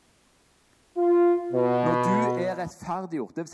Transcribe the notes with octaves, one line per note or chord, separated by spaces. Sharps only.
F4
B2